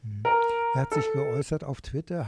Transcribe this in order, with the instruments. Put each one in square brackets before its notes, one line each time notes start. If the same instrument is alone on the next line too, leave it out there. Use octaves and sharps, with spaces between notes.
[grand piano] A#4
A4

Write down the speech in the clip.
Mhm. Er hat sich geäußert auf Twitter.